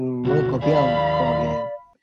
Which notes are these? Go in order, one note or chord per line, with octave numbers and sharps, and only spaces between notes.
D2 B2 F#4
D#2 G#4 D5 F5 B5